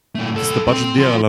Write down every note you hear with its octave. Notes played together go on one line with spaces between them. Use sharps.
A#2 A3
B1 A4
C4 C6
F3 C6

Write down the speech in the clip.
ki sta pač delala